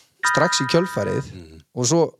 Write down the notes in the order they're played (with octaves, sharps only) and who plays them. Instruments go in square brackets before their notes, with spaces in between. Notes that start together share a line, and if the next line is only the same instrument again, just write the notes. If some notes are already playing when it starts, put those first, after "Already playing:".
[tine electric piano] B5 D#6 F6 G6 A6 A#6